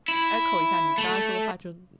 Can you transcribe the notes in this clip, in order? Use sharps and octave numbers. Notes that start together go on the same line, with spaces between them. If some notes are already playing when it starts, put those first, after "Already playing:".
E4
A3